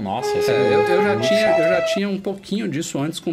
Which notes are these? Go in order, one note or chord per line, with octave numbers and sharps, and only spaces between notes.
G#4
E5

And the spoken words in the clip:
nossa, é, eu, eu já tinha, chato, eu já tinha um pouquinho disso antes com